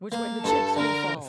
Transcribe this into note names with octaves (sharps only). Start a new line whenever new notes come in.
A#3
G2 A4
D3 A#4